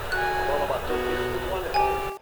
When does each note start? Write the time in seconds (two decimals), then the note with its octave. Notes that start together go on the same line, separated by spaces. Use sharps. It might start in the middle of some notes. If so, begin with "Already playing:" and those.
0.12 F#4 G#5 F#6
0.84 B3 F#4
1.74 G4 G#5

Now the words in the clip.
Bola bateu mesmo alemão.